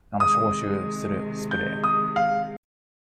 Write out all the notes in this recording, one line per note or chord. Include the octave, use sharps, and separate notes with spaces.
C3 D#3 G#3 D#6
G6
D#6
F5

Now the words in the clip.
あの、消臭するスプレー。